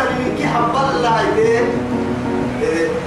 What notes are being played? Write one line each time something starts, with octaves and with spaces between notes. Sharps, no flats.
D#2
D#3 G#3
D#2
D#3 G#3
D#2
D#3 G#3
D#2
D#3 G#3
B2
A#3 C#4 F#4
B2
A#3 C#4 F#4
B2
A#3 C#4 F#4
B2